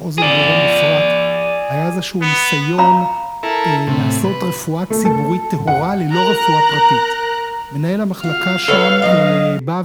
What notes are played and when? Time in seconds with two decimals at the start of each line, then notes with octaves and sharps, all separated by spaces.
0.18 G#4 D5
2.21 B3
2.78 F5 A#5 B5
3.43 E4 A4 A#4
3.87 A2 C3
4.24 B4
4.90 A3
5.05 A4
5.67 F#5
6.12 A#4 A#5 F#6
8.23 F4 F#4 F5
8.68 A4 B4 C#5 F#5
9.02 F#3 C#4 D#5 E5